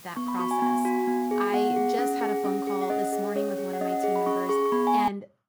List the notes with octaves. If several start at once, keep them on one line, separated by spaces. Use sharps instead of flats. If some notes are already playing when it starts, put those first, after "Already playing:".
B3 C#6
B5
F#4 C#6
G#5
B3
F#4
B3
G#4
B3 F#5
G#4
C#4
G#4
C#4
G#4
F#5
C#4 D#5
G#4
C#4 C#5
G#4
F#5
C#4 D#5
F#5
G#4 D#5
B5
C#4 C#6
G#4 C#6
C#6
B3 B5
G#5